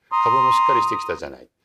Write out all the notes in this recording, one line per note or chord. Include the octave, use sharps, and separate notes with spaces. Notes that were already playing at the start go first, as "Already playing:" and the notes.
A#5 C6 D#6